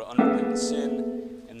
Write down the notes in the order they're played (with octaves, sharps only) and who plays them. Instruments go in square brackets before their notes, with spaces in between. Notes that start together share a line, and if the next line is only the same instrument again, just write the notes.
[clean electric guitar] A#3 B3 G#4 A4 B4 E5